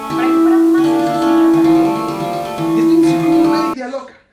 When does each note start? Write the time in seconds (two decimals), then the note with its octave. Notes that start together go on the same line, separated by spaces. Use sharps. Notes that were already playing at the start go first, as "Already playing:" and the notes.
Already playing: A3 C#4
0.10 E4 G4
0.78 C#4
0.84 A#3 D4
0.99 F4
1.07 E4
1.14 D4
1.22 A3 C#4
1.54 E3
1.64 F3
1.75 G3
1.85 A3
1.96 A#3
2.08 G3
2.20 F3
2.33 G3
2.45 A3
2.58 E3
3.03 E3 F3
3.20 F3
3.32 G3
3.44 A3